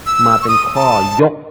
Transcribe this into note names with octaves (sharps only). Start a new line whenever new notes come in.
E6
C#6
D#6
A5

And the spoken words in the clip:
มาเป็นข้อยก